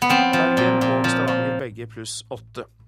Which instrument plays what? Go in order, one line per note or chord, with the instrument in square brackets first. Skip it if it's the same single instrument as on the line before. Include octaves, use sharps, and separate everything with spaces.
[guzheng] B3
F3 C4
F3
A#2
A#2
F3
F3